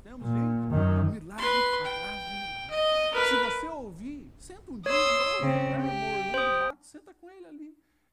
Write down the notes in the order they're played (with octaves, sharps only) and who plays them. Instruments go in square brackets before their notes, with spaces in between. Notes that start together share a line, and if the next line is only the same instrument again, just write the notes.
[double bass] A#2
F#2 D#3
[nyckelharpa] B4 C6
G5
D#5
A#4 B4
[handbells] C#5 [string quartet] C6 D#6 E6
[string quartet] C#3 C4
G4
[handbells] C5 D#6